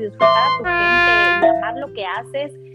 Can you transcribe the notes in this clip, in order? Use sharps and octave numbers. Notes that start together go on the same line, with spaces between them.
C5 E5 C6 D6
F4
E4 E5 F5